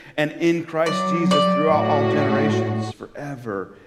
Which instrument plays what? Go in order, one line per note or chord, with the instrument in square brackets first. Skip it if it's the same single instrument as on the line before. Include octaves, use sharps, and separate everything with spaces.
[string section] F#3 [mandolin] D5
[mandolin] D5
[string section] A2 F#4